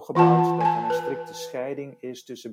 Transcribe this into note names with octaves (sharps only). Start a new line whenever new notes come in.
E3 F4 F#5 A5
G#5 A5
B4